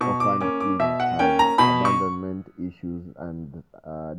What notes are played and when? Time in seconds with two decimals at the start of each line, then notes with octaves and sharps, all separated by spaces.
0.01 B2 C#6
0.20 D6
0.41 A#3 C#4 D6
0.60 D6
0.79 B2 E5
1.00 F#5
1.19 A#3 C#4 G5
1.39 A#5
1.58 B2 B5
1.85 C#6